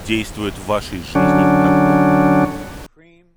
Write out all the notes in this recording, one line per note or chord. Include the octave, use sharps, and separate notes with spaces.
D3 F#3 C#4 D4